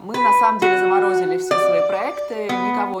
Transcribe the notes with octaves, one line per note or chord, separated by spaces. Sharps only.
B4
F#4
D5
B3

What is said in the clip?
мы на самом деле заморозили все свои проекты, никого